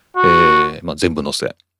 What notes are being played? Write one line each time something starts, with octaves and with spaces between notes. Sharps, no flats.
F#4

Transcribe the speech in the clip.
えーまあ、全部載せ